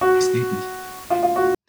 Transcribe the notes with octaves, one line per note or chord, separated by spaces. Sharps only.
F#4
F4
F4
F#4